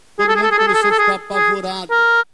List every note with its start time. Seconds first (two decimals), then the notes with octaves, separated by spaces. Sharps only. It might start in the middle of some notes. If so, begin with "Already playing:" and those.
0.19 G#4
0.28 A4
0.36 G#4
0.43 A4
0.51 G#4
0.58 A4
0.67 G#4
0.74 A4
0.83 G#4
0.91 A4
0.98 G#4
1.34 G#4
1.91 A#4